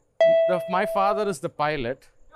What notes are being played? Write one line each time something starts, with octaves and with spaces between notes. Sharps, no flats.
E5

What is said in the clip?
the, my father is the pilot,